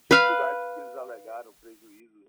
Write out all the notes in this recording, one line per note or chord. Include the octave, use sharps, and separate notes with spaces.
B4 F5